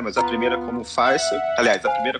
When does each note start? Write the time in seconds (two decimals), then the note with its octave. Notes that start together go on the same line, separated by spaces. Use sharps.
0.18 B3 F4 A#5
1.01 E5 F#5
1.85 C5 F5 G#5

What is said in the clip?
Mas a primeira como farsa, aliás, a primeira